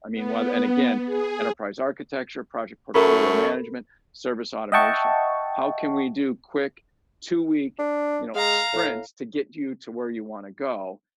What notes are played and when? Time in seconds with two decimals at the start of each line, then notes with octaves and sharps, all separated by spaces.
0.13 B3
1.06 G#4
2.94 F#2 A3 C#4 A4 A#4 B5
4.72 D#5 E5 F#5 G5 A5 C#6
7.79 D4
8.35 G#3 F5 A#5
8.73 A2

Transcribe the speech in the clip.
I mean, and again, enterprise architecture, project portfolio management, service automation. How can we do quick two week, you know, sprints to get you to where you want to go?